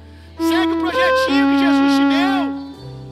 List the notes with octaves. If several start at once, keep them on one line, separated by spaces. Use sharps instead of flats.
E4
C5
C#4